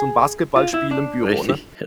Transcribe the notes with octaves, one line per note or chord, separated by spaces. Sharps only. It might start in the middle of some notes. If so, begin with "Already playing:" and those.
Already playing: G#4
F4
E4
D4